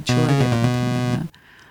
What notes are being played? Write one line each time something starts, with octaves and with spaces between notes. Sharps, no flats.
B2
C#3
B2
A#2
B2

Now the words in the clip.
человек, например, да.